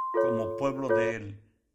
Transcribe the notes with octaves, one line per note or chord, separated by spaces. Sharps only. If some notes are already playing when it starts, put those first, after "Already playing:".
Already playing: C6
F4 A4 C#5
F4 A4 C#5